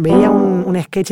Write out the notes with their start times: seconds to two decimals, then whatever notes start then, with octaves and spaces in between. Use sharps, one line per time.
0.09 G3
0.13 B3
0.16 D4